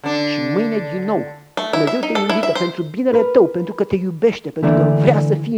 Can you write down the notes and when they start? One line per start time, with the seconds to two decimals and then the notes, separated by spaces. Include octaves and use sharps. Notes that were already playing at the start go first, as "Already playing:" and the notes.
0.04 D3 D4
1.57 A3
1.73 E4
1.87 E5
2.03 D#4
2.15 A4
2.30 E4
2.43 E5
2.55 C5
3.13 A#4 B4
4.62 D3 E3 A3 A#3 D4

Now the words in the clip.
Și mâine din nou Dumnezeu te invită pentru binele tău, pentru că te iubește, pentru că vrea să fii